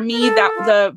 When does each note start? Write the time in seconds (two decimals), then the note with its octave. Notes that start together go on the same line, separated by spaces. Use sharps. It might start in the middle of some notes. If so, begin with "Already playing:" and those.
0.11 A#4
0.20 A4
0.55 F4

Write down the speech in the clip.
me that the